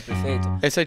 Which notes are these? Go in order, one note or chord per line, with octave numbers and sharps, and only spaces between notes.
F#2
F#2